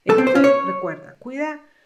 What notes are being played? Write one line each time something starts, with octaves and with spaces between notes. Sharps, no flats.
A4
C4
C5
C#4
C#5